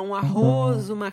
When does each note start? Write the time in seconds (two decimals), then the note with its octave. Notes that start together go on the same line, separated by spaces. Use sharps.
0.23 C#3
0.29 G3
0.36 A3
0.42 C3